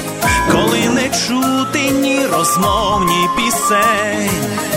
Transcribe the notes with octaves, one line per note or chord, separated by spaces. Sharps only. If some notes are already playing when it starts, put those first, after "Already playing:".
B5 G6 G#6 C#7 D7
D#3 F3 G#3 D4 E4
D#2 F3 A#3
E6
C5
D6
C6
D6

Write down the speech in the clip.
коли не чути ні розмов, ні пісень,